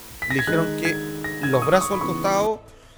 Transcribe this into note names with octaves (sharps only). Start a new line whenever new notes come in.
B6
A#6
G#6
D#3 G#3 D#4 F#6
G#6
A#6
G#6
C#6
D#6
D#6
C#6
B5
C#3 E3 B3 D#4 C#6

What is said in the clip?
le dijeron que los brazos al costado,